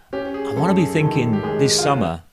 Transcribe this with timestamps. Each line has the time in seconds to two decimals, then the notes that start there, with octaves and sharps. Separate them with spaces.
0.13 C#4 G4
0.34 G#4
0.56 F#2 A4
0.78 G#4
1.00 D#3 A4
1.33 G4
1.43 G#3 G#4
1.79 F4
1.87 C#4 F#4